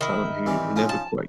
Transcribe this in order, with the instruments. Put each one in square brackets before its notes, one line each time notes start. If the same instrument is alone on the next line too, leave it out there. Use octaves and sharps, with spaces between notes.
[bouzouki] D#3 E4
[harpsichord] C3 E3 G3
F3 C#4 D#4
[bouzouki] A5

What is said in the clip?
talent who who never quite